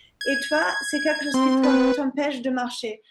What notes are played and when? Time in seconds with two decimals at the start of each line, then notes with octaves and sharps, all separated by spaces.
0.21 G#6
1.34 C4 C6
1.63 B4